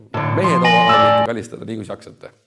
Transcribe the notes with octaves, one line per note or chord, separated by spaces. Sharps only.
A2 D3
F3 C6
G#5 A#6 F#7
A2 D5 E6